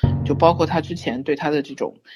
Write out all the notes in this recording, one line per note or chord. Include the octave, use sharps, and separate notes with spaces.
F#2 A#2 C#3 A#3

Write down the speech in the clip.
就包括他之前对他的这种